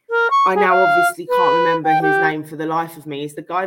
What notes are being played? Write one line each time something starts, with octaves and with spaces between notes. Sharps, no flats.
A#4
C#6
G#4
F5
B4
G5
G4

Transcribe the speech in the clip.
i now obviously can't remember his name for the life of me He's the guy